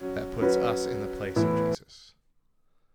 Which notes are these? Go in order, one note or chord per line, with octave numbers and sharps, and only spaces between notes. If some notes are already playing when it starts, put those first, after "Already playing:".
Already playing: F#3 C#4 F#4
F#3 C#4 F#4 B4
A2 E3 B3 E4